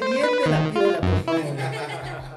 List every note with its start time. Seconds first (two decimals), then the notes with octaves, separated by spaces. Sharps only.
0.02 C5
0.23 B4
0.46 D#3
0.76 F4
1.02 F#2
1.28 E4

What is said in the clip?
bien de la piola, por favor.